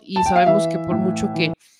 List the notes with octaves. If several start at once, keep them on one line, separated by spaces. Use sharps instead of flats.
A5
G5
F5
E3 E5
A2
E3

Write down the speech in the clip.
Y sabemos que por mucho que